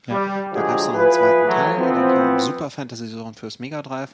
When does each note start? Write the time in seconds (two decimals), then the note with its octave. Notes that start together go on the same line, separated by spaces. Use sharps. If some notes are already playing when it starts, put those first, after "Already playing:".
0.10 G3
0.52 D3 F3 F#3 G#3 G4 G#4
0.94 F3 E4 G#4 B4
1.46 E3 F#3 A3
1.77 E3 F3 B3 C4